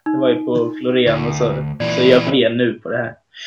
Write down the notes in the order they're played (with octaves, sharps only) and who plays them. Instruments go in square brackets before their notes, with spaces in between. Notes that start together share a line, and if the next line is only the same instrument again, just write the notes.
[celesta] D#4
[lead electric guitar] D2
[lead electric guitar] A#2 E3 [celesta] D5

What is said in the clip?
Det var ju på Florén och så, så gör vi en nu på det här.